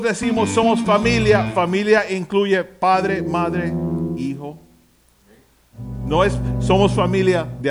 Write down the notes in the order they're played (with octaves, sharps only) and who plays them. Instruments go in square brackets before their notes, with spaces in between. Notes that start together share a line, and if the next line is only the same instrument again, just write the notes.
[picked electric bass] B3
G2
A#3
F#3
B1
A2
[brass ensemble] E2 F3
[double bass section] A#1 B2 G3 B3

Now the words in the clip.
decimos somos familia, familia incluye padre, madre, hijo. No es somos familia de